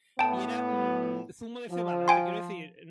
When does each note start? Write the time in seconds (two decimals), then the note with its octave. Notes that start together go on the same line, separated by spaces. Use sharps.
0.19 A2 B3 G5 A5
1.70 F3
2.08 G5 G#5 C6